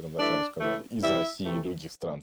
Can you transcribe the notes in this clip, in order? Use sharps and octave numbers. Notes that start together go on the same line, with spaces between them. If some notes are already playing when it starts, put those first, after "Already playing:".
G2 E3 A3 D4 D5
A2 E3 A3
C3 E3 G3 E4 E5
C3 E3 A3